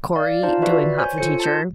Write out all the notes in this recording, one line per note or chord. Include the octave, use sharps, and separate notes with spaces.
D5 F5
D#4 F4 C5 F5 A5
F#4 B4 D5 E5
C5 C#5 G#5 G6
F4 A4 C5 C#7
A5 G6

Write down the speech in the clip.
Corey doing Hot for Teacher,